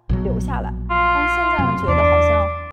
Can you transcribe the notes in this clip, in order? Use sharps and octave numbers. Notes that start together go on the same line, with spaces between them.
A#1 B2 F#3
F4
F#2 C3
E2 D4